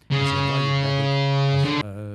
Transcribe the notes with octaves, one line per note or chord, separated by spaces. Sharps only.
C#3
D3